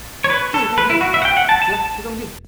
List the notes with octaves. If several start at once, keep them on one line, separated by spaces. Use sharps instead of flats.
C#5
B4
A4
B4
E4
F#4
E5
F#5
G5
F#5
A5
A5